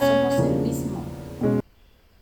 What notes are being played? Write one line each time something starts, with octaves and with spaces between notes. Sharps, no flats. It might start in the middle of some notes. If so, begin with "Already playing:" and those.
Already playing: E2 B2 G#3 C#4
E2 C#3 F3 A#3 D4
B2 G#3 C#4